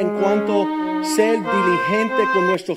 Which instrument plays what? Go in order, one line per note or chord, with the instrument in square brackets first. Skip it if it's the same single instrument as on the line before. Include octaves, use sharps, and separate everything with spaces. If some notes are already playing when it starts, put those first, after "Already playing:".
Already playing: [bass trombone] G#3
[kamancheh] C#4
D#4
[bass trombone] F#3
[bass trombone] A#3 [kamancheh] C5
[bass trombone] C4 [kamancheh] C5